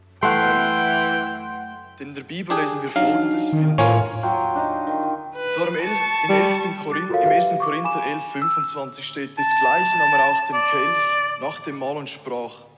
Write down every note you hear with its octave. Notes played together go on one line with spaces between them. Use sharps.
E3 A3 F#5 G5 C6
D4 G4 G#4
F#3 D4 D#4 F5
D#3
A2 F3 A#3 F4 C#5 G#5
F#3 F4 G5
D4 D#4
D#3 G5
B4
A5 C#6
G3
D6 F#6 A6
F4 F#4 A4 A#4 C#5 F5
G4 B4 E5 F5
C#6 D6
G#5 B5 D6 E7
E6
A5
D5